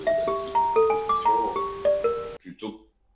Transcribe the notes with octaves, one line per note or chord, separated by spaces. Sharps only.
E5
G4
A#5
A4
G#5
D6
A#5
G4
D5
A#4